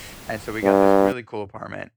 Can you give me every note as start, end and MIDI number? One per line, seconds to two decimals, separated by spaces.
0.63 1.08 43